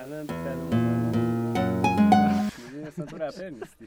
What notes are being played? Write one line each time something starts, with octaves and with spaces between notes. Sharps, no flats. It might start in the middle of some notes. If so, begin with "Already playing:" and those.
E2
A#2
A#2
F#2 F#5
G#5
G#3
F#5